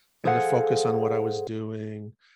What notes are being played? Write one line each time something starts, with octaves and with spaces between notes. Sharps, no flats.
G#4 A4 C5 F5 F#5